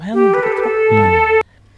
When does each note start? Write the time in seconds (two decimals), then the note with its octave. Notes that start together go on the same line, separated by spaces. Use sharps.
0.13 G4
0.34 B4
0.43 A4
0.52 G4
0.62 A4